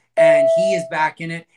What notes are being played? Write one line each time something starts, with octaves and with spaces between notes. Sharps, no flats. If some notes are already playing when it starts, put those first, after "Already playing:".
E5